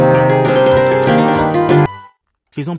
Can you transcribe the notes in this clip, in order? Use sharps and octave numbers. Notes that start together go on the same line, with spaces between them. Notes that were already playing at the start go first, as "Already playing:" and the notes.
Already playing: C3 D#3 A#3 D#4
G4
G#4
C3 G3 D4 A#4
C5
C5
A#4
G#4
D#3 A#3 D4 G4
D#4
D4
D#4
F4
D3 G3 D4 F4